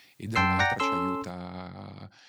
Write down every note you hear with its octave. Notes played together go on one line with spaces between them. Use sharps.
F#2 G5 A5 C6 E6 C7
D5 F#5 G5 A#5 A#6
C#4 A4 C6 E6